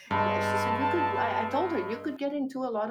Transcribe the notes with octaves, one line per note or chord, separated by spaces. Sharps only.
G2 G#3 B3 A5